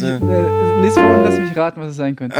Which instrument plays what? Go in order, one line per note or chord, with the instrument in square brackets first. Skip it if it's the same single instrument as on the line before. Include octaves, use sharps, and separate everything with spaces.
[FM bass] G2 [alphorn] A4
[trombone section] F#2 [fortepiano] F4